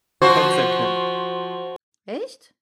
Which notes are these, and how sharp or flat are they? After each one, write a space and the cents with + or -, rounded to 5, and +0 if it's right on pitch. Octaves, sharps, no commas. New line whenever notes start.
F3 +0 F#4 +0 C5 +10